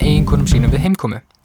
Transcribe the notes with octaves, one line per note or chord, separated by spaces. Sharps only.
G2
G3
E3
D3
B3